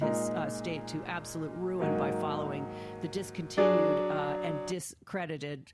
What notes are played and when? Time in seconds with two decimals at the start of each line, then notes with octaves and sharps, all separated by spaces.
0.01 A#2 G#3 D#4 A#4
1.79 G#2 D#3 F#3 A#3
3.57 F#3 D4 G#4 D5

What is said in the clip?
his uh, state to absolute ruin by following the discontinued uh, and discredited